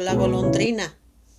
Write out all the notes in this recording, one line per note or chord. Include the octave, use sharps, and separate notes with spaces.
C#2 B2 G#4
B4
C#5
B4
C#3 E3 C#5